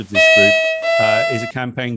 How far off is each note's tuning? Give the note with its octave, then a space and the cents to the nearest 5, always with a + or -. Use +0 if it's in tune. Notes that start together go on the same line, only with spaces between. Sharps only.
E5 -40
E5 +25